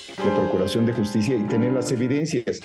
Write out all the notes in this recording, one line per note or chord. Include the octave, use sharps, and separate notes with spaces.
G3 D4 G#4 C5
D3 G3 D4 F4 B4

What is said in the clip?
de procuración de justicia y tener las evidencias.